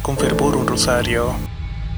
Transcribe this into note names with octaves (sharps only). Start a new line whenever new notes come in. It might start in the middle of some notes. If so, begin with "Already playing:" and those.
E3 A3 D4 A4 C5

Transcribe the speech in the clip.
con fervor un rosario.